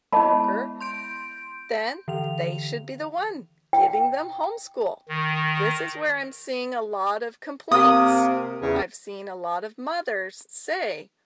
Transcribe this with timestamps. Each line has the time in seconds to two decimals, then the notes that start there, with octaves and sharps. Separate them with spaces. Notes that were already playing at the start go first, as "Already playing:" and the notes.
0.12 G#3 B3 E4 D#5 A5 B5
0.80 C6 G6 D7
2.08 D3 E3 F7
3.73 G5
5.09 D#3
7.71 C3 A#3 D#6
8.62 E2 C#3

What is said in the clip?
worker, then they should be the one giving them homeschool. This is where I'm seeing a lot of complaints. I've seen a lot of mothers say,